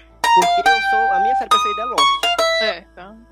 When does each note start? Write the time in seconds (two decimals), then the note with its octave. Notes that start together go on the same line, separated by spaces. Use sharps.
0.24 A#5
0.42 F5
0.66 G5
1.51 D#6
1.98 C#6
2.23 F5
2.39 E5